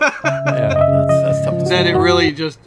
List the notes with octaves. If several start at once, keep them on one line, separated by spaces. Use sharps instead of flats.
C#3 E5
C#3
D#5
F#2
D#5
E5
C#3
F3 D#5
G#2
F3
F#4
G#2
F#2 F#4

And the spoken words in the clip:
yeah, that's that's tough to say. that it really just.